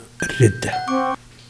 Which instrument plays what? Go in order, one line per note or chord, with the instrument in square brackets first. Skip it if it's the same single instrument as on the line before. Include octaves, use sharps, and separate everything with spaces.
[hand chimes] G6
F#5
[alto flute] C4 [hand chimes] C#6 D6